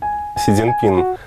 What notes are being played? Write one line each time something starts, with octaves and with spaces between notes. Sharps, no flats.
G#5
G#5
G#5
F#4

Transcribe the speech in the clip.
Си Цзиньпин